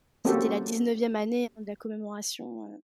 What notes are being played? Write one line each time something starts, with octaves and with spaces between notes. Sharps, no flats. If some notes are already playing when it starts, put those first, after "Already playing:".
A#3 C4 C#4 F#4 G4 A4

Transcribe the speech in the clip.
C'était la 19e année de la commémoration